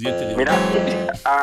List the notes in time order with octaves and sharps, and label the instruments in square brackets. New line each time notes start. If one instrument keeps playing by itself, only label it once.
[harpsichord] F2
[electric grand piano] E3 F#3 G#3 [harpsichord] C4 C#5
[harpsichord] F2